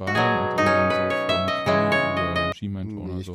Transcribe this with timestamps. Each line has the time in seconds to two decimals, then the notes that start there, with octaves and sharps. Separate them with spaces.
0.07 F#4
0.15 B2 F#3 G#4
0.58 D#4
0.66 C#4
0.90 B4
1.10 C#5
1.29 E5
1.48 D#5
1.66 C#3 E3 G#3
1.92 C#5
2.17 D#5
2.36 D#5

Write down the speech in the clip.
Beinen und ihn dann so vom Knie über den Schienbein Nee, oder ich so.